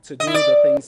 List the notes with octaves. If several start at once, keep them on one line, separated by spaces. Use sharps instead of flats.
D#5
E4
D5